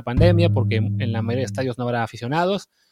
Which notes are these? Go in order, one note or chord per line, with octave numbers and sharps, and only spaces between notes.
G#2 G3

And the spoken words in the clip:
pandemia, porque en la mayoría de estadios no habrá aficionados.